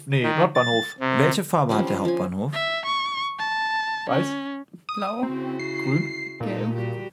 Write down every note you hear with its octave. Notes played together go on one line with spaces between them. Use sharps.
D#3
A6
C3
F3 G3 C#4 D4
F4
F3 G#5
E5
C#6
A5
C#4
D#6
C#3 C4 E4 F#4
C7
A#2 D#4 A4
G3 F#4 G4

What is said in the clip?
Nee, Nordbahnhof. Welche Farbe hat der Hauptbahnhof? Weiß? Blau, Grün? gelb,